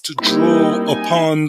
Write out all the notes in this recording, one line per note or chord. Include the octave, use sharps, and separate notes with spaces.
G3 A#3 C4 D#4 E4
D#4 G#5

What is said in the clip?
to draw upon